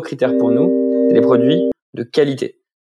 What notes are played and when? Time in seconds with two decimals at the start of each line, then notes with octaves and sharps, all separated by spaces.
0.24 C4 G4 A#4 D5
0.90 C4 G4 A#4 D5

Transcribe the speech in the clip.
critère pour nous, c'est des produits de qualité.